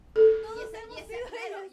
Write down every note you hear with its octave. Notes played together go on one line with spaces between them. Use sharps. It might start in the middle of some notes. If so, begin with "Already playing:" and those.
A4